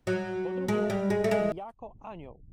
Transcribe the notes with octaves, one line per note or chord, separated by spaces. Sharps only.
F#3
G#3
G3
G#3
A3
G#3